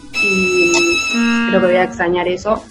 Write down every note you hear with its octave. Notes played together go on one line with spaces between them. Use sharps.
E6
A#3